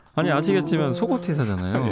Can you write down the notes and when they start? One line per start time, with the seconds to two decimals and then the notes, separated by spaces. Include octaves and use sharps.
0.21 D3
0.35 E3
0.49 D3
0.63 E3
0.77 F3